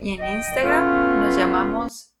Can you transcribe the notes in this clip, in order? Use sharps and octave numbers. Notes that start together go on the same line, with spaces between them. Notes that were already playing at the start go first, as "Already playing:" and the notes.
D#5 G5
B2 A3 B3 C#4 F4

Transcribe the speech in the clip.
y en Instagram. Nos llamamos